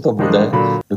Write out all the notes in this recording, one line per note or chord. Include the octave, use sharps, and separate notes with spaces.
D#3 F3 G3 G#3 D4 D#4
A#2 D3 F#3 B5